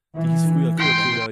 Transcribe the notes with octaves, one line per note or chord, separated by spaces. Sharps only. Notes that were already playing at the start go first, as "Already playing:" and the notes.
E3
G5 C6